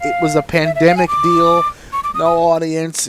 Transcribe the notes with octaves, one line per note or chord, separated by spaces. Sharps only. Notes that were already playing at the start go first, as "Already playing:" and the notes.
Already playing: F5
E5
E5
F5
G#5
D6
C#6
D6
D#6
D#6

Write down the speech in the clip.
It was a pandemic deal, no audience.